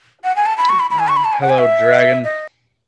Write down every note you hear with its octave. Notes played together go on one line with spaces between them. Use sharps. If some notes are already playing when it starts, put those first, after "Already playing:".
F#5
G#5
A5
B5
C#6
B5
B5
G#5
C#6
B5
A5
G#5
F#5
G#5
E5
D#5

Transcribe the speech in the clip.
Good God. Hello, dragon.